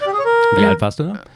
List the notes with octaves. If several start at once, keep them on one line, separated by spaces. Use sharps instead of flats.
D5
G4
G#4
C#5
A#4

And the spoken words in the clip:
Wie und alt warst du da?